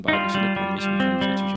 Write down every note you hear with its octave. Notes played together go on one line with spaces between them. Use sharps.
D#4
G3 F4
G3
G3
G3
C4
G3